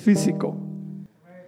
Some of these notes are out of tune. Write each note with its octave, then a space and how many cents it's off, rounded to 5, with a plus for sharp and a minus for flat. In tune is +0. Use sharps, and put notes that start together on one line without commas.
D#3 +0 G3 -5 F4 -30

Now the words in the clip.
físico.